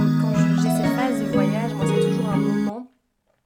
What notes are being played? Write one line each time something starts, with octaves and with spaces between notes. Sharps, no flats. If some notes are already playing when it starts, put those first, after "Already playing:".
Already playing: D#3 G#3 B3 D#5
E3 G#3 B3
F#5
E5
D#5
D#3 A#3 C#4 C#5
D#3 G#3 C#4 B4
D#3 F#3 C#4 A#4
G#4
A#4
D#3 G#3 C#4